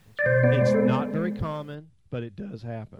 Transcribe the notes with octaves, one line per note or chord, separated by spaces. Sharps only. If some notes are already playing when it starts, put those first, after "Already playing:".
D5
B2 C5
B3 D5
G#3 C5
A4